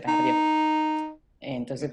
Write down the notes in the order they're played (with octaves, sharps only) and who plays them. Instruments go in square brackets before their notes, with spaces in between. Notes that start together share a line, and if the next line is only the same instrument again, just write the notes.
[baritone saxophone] D#4